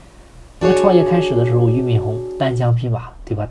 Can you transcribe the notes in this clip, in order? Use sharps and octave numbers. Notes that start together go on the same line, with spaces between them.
D4 F#4 G#4 C#5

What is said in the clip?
你看创业开始的时候，俞敏洪单枪匹马，对吧？